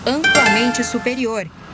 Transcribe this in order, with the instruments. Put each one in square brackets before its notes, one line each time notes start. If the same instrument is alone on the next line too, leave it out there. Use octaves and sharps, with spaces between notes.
[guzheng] G5
F5
A5